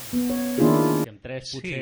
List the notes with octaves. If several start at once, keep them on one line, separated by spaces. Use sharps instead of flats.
B3
C#5
D#3 A#3 D4 E4 F4 G#4